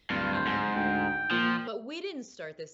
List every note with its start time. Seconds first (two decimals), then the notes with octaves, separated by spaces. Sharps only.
0.10 D1 G2 F4
0.33 C5
0.47 G#2
0.76 D2 G5
1.31 A#2 F3